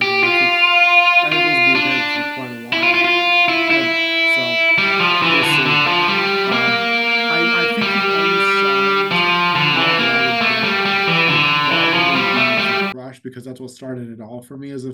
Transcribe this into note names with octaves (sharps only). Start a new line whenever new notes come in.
G4
F4
F4
D4
E4
F4
F4
F4
E4
E4
G3
F3
E3
D3
D3
F3
G3
A#3
G3
F3
D3
E3
A#3
A3
G3
G3
E3
D3
E3
F3
G3
A3
G3